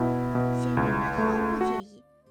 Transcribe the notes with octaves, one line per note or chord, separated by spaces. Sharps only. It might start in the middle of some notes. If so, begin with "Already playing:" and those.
Already playing: B2 E4
B2
C#2
A3
F#4